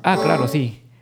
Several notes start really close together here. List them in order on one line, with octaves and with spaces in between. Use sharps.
G3 A3 C#4